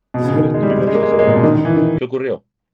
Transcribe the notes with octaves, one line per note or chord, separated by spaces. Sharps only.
B2
C#3
D#3
G#3
G3
G#3
G3
G#3
A#3
G#3
A#3
G#3
A#2
B2
D#3
D#3
E3
D#3